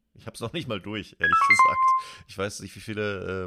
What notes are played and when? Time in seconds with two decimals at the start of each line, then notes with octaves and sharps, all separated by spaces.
1.24 G#6
1.32 E6
1.41 C#6
1.50 C7
1.59 C6